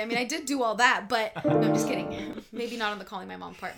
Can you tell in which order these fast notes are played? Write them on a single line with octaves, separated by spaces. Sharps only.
D4 D#3 F4 A3